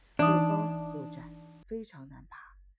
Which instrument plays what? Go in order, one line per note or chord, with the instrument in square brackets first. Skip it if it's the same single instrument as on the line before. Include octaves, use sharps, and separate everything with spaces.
[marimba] E3 D#4 D#6 [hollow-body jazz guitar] D4